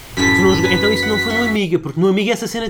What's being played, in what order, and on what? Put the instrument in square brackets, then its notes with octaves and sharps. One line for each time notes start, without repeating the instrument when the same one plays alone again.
[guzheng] F#2 A2 A4 [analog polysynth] B6
[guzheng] B4 G#5 A#5
F#5
F#4 E5 F#5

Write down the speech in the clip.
E tu não joga- Então isso não foi no Amiga, porque no Amiga essa cena